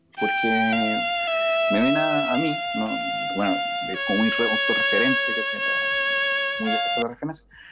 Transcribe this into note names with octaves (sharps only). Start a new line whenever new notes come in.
G5
F5
E5
E5
F5
F5
F5
C#5
C#5
F5